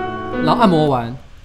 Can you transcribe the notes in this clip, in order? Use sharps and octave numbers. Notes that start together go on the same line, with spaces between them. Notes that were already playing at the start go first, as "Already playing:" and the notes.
Already playing: A2 F#4
B3